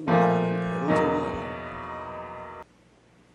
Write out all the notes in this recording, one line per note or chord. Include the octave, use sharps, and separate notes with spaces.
A#2 F3 A3
E2 B2 F#3 A#3 D#4